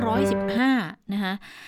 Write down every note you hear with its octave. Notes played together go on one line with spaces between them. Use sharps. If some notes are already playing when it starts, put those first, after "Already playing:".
Already playing: G2
G3